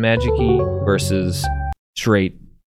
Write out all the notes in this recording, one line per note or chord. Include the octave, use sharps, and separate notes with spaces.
D2 B4
A4
C#3 G4
F#4
F#2 C#5
C#3
F#2
C#3
C#2 G5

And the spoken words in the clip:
magicy versus straight,